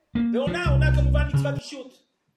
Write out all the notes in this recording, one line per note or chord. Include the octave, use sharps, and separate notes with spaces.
A#3
F3
C2
C#3